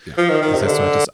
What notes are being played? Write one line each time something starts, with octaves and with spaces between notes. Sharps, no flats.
F3
D#3
D#3
C3
D3